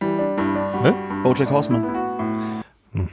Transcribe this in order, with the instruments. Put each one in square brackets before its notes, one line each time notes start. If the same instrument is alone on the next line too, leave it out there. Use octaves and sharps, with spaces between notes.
[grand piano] E3 [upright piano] G3
[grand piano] D4
[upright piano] G2 [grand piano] E4
[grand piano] D4
[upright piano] G3 [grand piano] F#4
[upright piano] G2
[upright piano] A2 [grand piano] D4
[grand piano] E4
[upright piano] B3
[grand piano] E4
F#4
[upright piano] A2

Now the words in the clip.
Ne? Bojack Horseman.